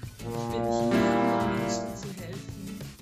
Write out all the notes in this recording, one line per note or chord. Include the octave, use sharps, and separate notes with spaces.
A#2
G3 A#3 E4